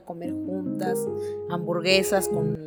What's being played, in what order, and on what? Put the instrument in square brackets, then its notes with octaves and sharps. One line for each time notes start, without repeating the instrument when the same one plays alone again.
[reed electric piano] G2 C4 D#4
D4
D3 G#3 C4 D#4
G4 A#4
G2 F4 G#4
D3 G#3
D2 F4 G#4
F4 G#4
C3 D#3 G#3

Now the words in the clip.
comer juntas hamburguesas con